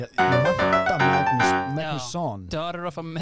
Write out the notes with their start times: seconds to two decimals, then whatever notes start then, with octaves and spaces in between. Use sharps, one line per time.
0.18 F#2 F#3 F#5
0.32 D5
0.45 C5
0.59 F#2 F#3 D5
0.73 E5
0.86 F#5
0.99 F#2 F#3 G5
1.13 G5
1.26 A5
1.39 F#2 F#3 G5